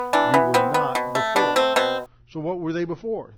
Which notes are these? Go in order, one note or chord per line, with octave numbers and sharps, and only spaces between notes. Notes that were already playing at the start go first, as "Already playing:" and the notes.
Already playing: B3
E3 D4
E3 B3
B3 C4
B3
B2
A3
B2 D4
A3 C4
B2 C4